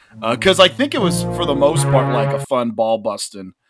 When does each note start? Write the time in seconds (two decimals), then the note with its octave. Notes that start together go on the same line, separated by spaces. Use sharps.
0.14 A2
0.95 A#1 D#3 F3
1.75 C#3